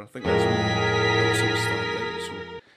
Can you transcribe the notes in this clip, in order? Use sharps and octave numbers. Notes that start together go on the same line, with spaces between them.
F2 A2 G#3 G#4 A#4 B6